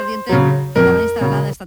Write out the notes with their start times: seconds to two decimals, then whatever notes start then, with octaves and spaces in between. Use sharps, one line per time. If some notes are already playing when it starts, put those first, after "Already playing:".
Already playing: C5
0.29 C#3 F#3
0.76 F2 A#4
1.21 C#3 F#3